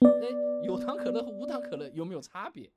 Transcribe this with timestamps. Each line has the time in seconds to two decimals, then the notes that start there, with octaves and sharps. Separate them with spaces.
0.02 B3 D5